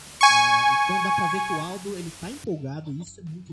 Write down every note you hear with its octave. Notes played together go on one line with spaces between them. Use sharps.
G#5 C#6